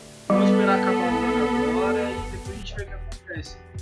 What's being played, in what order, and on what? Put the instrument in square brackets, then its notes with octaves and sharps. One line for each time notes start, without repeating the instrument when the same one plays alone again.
[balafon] G3 [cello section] B3 A4